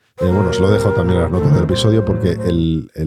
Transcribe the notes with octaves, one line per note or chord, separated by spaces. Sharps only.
C5
A#2 F#3 A#3 A#4
C2 A#2 G3 C4
A#2 G3 A#3
D#2 D#3 A3 C4 A4
A#4
C2 A#2 G3 C5
A2 F#3 A3
C5